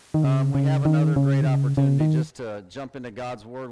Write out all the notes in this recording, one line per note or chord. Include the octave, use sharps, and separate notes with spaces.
D#3
C#3
C#3
D#3
C#3
D#3
C#3
C#3
D#3